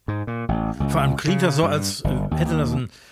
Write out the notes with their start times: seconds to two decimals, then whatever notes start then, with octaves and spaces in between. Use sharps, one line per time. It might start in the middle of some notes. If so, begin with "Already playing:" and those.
0.08 G#2
0.27 A#2
0.49 A1
0.80 C#2
1.28 C#3
1.63 G2
2.04 G1
2.31 D#2
2.46 D#2